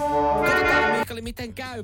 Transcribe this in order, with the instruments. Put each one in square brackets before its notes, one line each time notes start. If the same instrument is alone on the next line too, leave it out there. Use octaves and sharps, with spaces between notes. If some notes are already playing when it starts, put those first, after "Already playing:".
Already playing: [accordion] D4
D3
G#3
[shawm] F4
[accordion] D3 [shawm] F#4
[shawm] F4
[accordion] D4 [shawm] F#4